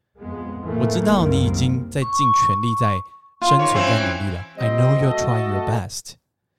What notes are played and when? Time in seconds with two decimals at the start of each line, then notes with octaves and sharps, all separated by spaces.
0.17 F2 G#3 B3
0.64 F2 A2 E3 A3 A#3
1.12 F#1 C2 D#3 G3 A#3 C4
2.02 C#6
3.42 F4
3.59 D#3 C#5
3.74 E3 C4 C#4
4.57 A#2 G3 C4 D#5
5.00 A3 F#4 A4